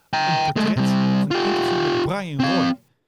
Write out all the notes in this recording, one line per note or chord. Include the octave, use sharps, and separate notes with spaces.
G5 A#5
G#3 A3
C3 G3
F4 G4
C4 F5